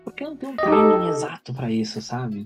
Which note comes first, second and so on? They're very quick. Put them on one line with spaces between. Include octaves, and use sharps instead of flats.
D#5 G4 D#4 A4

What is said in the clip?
Porque não tem um timing exato para isso, sabe?